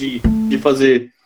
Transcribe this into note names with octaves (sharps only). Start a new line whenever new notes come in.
A3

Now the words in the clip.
de, de fazer